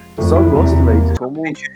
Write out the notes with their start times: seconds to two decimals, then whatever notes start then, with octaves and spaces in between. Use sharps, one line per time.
0.18 F2 A3
0.36 E4
0.54 E2 C3
0.71 C3
0.89 A#3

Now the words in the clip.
Eu só gosto, velho, de como.